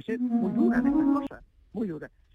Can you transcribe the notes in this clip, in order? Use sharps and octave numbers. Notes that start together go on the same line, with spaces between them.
B3
B3
A#3
G#3
A#3
B3
C#4
D#4
C#4